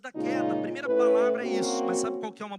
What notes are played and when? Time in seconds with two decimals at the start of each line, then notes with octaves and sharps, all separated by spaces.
0.15 A#2 C#3 G#3 D#4 F4
0.84 A2 C#4 E4 B4
1.41 A#3 C4 C#4 F#4